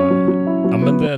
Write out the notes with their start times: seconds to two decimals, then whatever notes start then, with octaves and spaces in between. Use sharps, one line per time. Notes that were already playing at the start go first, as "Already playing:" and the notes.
Already playing: F#3 C#4 C#5
0.10 F#3
0.28 F#3
0.47 E4
0.64 F#3
0.82 B3